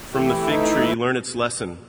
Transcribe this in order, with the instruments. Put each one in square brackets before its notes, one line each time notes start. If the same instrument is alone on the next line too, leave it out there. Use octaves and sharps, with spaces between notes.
[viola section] E3 A3 E4 [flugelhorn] G4
[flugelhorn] D#4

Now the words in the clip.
From the fig tree, learn its lesson.